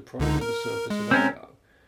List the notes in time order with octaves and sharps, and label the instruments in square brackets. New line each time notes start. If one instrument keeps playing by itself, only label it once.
[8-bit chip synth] C#2 D3 D#4
A#4
G#3
[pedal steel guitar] C4 C#4 A#4